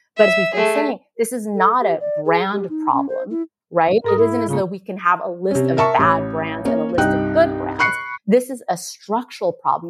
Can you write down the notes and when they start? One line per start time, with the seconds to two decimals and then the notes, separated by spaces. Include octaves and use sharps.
0.17 E5
0.54 A3 G#4
1.55 A4
1.81 G4
2.00 D5
2.25 G#4
2.52 G4
2.69 D#4
2.92 C#4
3.09 C5
3.31 E4
4.04 G#2 A4 A#4 D#6
4.19 E4
4.49 C#3 A#3 F4
5.51 C3 C#4
5.77 A#4 E5 A5 C#6
5.99 A1 C#5
6.65 A#3 C#4 C#5
6.98 C2 G2 D#4 G5 F#6
7.79 B5 C#6 F#6 C7 C#7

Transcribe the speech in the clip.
But as we've been saying, this is not a brand problem right? It isn't as though we can have a list of bad brands and a list of good brands. This is a structural problem.